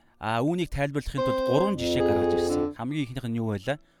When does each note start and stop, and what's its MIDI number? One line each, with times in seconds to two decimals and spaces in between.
1.17 1.70 60
1.17 1.70 72
1.68 2.63 41
1.99 2.46 68
2.48 2.67 50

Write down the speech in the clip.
үүнийг тайлбарлахын тулд гурван жишээ гаргаж ирсэн. Хамгийн ихнийх нь юу байлаа?